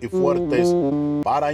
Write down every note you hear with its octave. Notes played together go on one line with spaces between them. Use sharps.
F#3
F3
D3
F3
C#3
D3